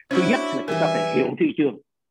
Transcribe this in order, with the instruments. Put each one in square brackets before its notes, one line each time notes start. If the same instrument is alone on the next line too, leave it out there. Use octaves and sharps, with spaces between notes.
[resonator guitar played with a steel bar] C#4 D4 F#4 [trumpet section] E4 [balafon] C5
[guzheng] E3 G3 [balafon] A#4 [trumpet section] E5 G#5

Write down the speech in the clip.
Thứ nhất là chúng ta phải hiểu thị trường,